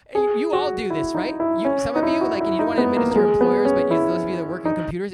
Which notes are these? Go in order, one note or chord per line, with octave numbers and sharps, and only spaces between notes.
G#4
F#4
E4
D#4
E4
C#4
D#4
E4
F#4
E4
D#4
B3
A#3
A#3
G#3
B3
C#4
E4
D#4